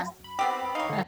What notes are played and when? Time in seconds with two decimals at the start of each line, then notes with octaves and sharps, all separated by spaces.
0.24 B5
0.39 B3 C4 G4
0.75 D#4 C#5 F5
0.89 D3